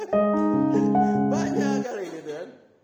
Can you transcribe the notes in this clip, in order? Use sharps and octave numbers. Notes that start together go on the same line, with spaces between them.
G#3 D#5
D#4
C#3
G#3
G#3 F#5
C#3
C#3
G#3